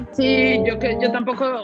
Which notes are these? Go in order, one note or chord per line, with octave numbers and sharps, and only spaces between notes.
G3 A3 C4 C#4 A4
G#3 A#3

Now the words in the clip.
Sí, yo, que, yo tampoco